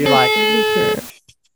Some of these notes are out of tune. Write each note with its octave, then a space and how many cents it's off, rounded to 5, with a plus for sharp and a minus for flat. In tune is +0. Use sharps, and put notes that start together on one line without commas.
A4 -35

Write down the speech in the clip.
be like, signature.